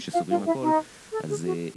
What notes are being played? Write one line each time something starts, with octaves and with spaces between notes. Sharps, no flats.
F4 F5
F4 F5
E4 E5
D#4 D#5
A4
G#4
F#4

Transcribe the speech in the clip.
שסוגרים. הכל, אז